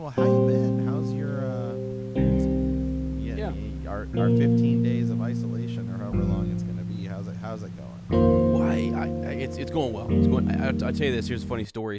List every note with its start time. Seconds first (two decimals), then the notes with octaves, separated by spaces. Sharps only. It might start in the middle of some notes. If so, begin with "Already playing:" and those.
0.17 A#2 G3 C4 G4 C5
2.15 C2 C3 D#3 G3 C4
4.13 A#2 F3 A#3
6.11 A1 G2 F3
8.09 F2 D#3 A#3 F4 C5
10.08 F2 D#3 G3 A#3